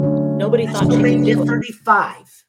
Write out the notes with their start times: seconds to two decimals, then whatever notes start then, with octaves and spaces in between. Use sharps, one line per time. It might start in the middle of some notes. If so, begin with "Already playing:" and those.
Already playing: D3 F#3 A3 C#4
0.80 C#3 F#3 A3 D4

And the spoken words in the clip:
Nobody thought she could do WrestleMania it. 35.